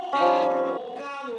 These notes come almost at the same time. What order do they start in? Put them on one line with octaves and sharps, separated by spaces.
C#4 D#4 F3 G3